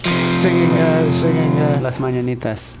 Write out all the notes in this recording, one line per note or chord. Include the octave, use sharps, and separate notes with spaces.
C3 F3